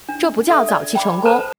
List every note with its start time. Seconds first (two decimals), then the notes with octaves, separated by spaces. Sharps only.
0.09 D4
0.50 A4 E5 D#6
0.69 D5
0.95 G5 B5 D6
1.25 A4 B4 C5 A5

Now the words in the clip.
这不叫早期成功。